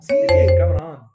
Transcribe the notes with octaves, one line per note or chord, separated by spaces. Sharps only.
C#5
F2 C5
C5